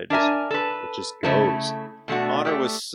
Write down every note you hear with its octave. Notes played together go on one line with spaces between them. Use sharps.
D4 A#4 E5 G#5
A4 B4
C#3 A3 E4
B2 A3 D4 F#4
A3 G4